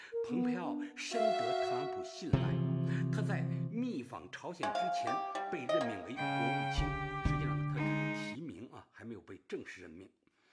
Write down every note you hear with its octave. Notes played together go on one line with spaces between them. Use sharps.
A#4
B3
D4
F#4 E5 F5
C3 E3 F3
G#3
F5
G4
G3
D#5
A#3
C#3 G5
D3 G4
D3
G#3 D#4